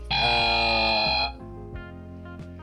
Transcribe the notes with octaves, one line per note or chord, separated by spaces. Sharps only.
G5 G#5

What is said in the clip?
eh